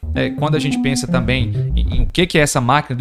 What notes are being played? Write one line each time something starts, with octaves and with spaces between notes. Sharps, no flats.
D#2
C4
D3
C4
B3
F3
C#2
G#2
C3
A#1
F2